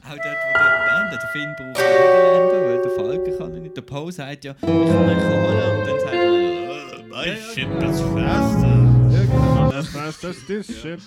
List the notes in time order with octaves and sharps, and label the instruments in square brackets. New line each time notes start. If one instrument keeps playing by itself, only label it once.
[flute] E5
[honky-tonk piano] F6
[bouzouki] F#4 G4 C#5 D5
[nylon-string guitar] E3 E4
[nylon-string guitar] F2 G#2 [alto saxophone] C5
[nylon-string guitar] A4 C#5
[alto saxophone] F4
[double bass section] G#1 C#3 E3 F#3
A1 D2 A2 C#4
B1 G#2 F3 G#3
C#3
D2 A#2 D#3 C4 C#4